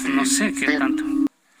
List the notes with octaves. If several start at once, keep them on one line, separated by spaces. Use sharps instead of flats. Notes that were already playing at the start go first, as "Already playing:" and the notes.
Already playing: C4
C#4
D#4
D4
C#4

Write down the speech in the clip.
No sé qué tanto.